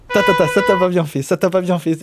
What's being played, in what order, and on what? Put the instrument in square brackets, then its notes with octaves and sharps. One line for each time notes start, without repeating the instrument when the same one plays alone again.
[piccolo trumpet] B4
B4